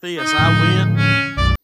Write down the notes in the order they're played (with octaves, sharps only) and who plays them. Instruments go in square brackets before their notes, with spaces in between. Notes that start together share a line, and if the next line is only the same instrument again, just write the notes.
[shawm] D#4
[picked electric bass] A2 D3 F3
[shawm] C#4
[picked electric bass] B1 F#2 [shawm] D5